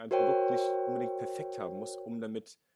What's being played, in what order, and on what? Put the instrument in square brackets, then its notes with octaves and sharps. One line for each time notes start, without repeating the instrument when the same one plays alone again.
[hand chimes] F#4 A#4 C5 C#5 G5